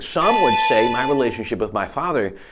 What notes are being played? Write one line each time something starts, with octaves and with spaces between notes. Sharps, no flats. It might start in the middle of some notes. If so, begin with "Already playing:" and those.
B4 A5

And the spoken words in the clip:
Some would say my relationship with my father